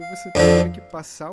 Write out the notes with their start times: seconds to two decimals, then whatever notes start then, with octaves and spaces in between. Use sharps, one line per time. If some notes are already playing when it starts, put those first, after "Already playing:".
Already playing: F5
0.35 F2 D3 F3